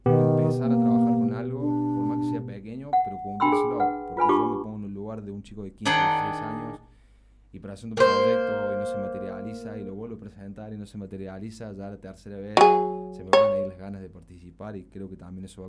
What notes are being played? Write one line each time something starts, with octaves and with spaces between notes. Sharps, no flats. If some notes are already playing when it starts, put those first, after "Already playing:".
B2 D#3 B3 G4
A#3
D4
F#5
D4 G5 B5 C6 E6
G#4
B4 F#5
F4 B4 G#5 B5
D4 F4 G4 A5 C#6 D6
D#3 D4 D#4 G#4 F#5 G5
A#3 C5
F#3 G#4
C#5